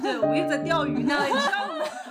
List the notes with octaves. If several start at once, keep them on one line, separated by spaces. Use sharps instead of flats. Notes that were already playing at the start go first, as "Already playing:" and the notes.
D3 D#5 G5
D3
D#2
D3